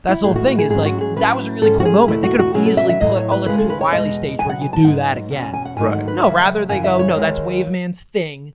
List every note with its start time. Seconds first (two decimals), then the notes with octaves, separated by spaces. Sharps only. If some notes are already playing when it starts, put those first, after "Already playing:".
0.09 E4
0.24 A2 E3 A3 D#4 G#4
0.36 F#4
0.47 F#4
0.59 G#4
0.70 G#2 F#3 C#4 G#4
0.86 F#4
1.01 G#4
1.16 A2 F#3 C#4 B4
1.62 G#2 D#3 G#3 C#4 A4
1.80 F#4
1.85 G#4
2.08 E2 B2 A3 E4
2.24 F#4
2.39 F#4
2.54 B2 F#3 C#4 G#4
2.66 A4
2.77 E5
2.89 E5
3.00 A2 F#3 A3 D#5
3.16 C#5
3.32 B4
3.46 D#2 C#3 G#3 B4
3.58 A4
3.70 B4
3.81 C#5
3.93 E2 B2 G#3 D#5
4.39 B2 F#3 B3 G#5
4.50 F#5
4.62 G#5
4.73 A5
4.85 G#2 F#3 B3 D#4 F#5
5.30 E2 B2 C#4
5.43 G#5
5.54 G#5
5.65 F#5
5.76 G#2 D#3 F#3 A3 D#4 G#5
5.92 F#5
6.08 B4
6.23 D#2 C#3 F#3 E5
6.69 F#2 C#3 E3 G#5
6.84 E5
6.99 C#5
7.15 D#2 D#3 G#3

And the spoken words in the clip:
That's the whole thing. Is like that was a really cool moment. They could have easily put, oh, let's do a Wily stage where you do that again. Right. No, rather they go, no, that's Waveman's thing.